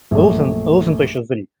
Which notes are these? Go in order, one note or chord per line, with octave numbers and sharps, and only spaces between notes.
A#1 F#2 A3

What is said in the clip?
Русин, Русин той, що злі.